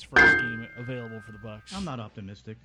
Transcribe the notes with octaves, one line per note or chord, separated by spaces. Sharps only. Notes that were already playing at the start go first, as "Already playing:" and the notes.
G6 C7